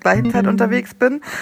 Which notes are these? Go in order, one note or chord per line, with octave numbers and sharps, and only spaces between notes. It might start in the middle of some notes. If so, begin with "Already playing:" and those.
B2
A#3
G3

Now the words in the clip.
gleichen Zeit unterwegs bin